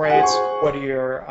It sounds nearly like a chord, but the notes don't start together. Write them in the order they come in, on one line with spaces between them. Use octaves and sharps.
G#5 F#5 G#4 C5 C#6